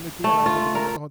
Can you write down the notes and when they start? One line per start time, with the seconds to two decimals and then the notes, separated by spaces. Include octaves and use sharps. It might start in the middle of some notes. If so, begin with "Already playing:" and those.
0.24 A3
0.46 F4
0.75 A#4